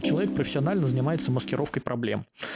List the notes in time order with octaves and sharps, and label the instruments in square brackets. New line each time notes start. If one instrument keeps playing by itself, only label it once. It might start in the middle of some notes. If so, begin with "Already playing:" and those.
[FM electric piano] G3 C4 D4 E4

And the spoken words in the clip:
человек профессионально занимается маскировкой проблем.